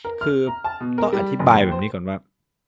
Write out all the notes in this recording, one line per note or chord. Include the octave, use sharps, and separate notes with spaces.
A#4
F6
A#5
A5
B2
A#4
G3
F#1
D#2
C5